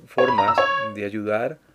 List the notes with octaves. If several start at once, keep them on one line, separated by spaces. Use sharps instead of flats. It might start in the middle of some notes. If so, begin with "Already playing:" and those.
C#5
B5
A#5
E6
C#5